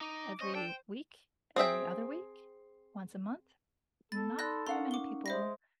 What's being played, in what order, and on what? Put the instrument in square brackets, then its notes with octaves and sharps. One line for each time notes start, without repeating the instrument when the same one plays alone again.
[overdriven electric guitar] D#4 [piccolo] D6
[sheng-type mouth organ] C#4 C5 [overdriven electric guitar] D#5 [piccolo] C#6
[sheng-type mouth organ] D4 A4 D5 [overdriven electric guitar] G5 [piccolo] E7
[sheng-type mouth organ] C5
[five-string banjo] C4 G#4 E5 G5
[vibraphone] B3 [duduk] A4 [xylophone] A6
[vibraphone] D#4 B5 C6 [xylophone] D5 F#6 A#6
[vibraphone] C#4 D#4 [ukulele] A#4 F5 F#5 [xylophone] C6
[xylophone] D6 G7
[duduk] G#3 [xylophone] C5 E5 A#6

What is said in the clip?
every week every other week, once a month. Not too many people